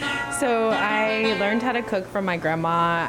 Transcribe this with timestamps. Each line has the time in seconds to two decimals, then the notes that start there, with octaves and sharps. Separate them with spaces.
0.01 A#3 C#4
0.71 A#3 C#4
0.89 A#3 C#4
1.06 A3 C4
1.23 A3 C4